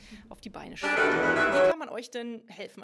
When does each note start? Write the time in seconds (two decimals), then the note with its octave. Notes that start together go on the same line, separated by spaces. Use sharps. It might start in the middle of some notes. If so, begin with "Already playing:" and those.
0.83 G3 D4 G#4
0.95 B2 D3 D#3 A3 F#4 B4
1.09 E2
1.22 E2 G2 F#5
1.35 D#3 E3 E5
1.50 F#3